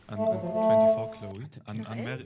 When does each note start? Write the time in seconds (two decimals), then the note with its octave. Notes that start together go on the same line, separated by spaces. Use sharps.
0.16 A3
0.27 F#3
0.39 F3
0.51 A3